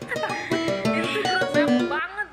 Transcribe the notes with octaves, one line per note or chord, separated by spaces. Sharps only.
D#2
D#5
G#5
E4
G3
A3
C#4
F#5
C#5
D4
B3
F4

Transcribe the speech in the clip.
rambut. Itu tuh gross Banyak banget.